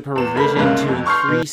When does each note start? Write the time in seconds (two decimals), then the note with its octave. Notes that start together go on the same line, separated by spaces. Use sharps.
0.15 E2 E7
0.35 A1 A4 A#4 B5 B6
0.56 C2 G#2 C#3 A#3 F#6
0.88 F2
1.06 C6 C#6 F6 G6 C7
1.28 B2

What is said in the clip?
provision to increase